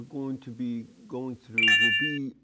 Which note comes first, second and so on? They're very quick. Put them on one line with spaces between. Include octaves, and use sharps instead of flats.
D7 F7 A6